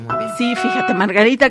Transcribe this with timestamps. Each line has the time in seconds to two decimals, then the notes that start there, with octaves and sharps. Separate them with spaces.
0.10 E5 E6
0.42 F5
0.56 F#4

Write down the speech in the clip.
muy bien. Sí, fíjate, Margarita,